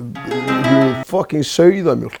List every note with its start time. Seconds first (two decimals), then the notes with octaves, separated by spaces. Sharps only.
0.15 C#3
0.31 G#4
0.47 F3 G#3 C4
0.64 E4
0.81 C3